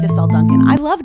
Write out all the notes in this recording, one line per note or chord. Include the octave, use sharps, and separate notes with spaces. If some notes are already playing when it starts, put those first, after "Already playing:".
Already playing: E3
A2
A3
C4